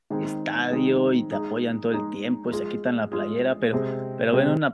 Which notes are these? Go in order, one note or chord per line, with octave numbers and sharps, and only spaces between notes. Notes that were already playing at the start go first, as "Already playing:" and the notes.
D#3 G#3 C4 G#4
D#3 G#3 C4 G#4
G#3 D#4 G#4
G#3 D#4 G#4
G#3 F4 G#4
G#3 F4 G#4
C3 G#3 C4
C3 G#3 C4